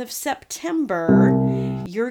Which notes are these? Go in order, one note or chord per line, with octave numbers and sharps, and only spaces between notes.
C2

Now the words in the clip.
of September, you're